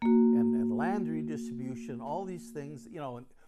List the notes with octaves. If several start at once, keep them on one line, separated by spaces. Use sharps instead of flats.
A#3 F#4